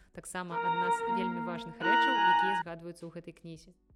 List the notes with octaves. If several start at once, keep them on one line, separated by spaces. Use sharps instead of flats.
A#4 A#5
A#3
E4 A#4 A#5 F#6
G#5